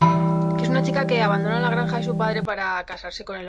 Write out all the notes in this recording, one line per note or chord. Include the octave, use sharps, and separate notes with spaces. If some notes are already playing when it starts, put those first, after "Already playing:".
E3 G3 B5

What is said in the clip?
que es una chica que abandona la granja de su padre para casarse con el